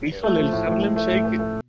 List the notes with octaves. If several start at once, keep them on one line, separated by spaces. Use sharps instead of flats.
A3
F3
A2
A2
A3
A3
A2
A3
A3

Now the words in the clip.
Híjole, el Harlem Shake,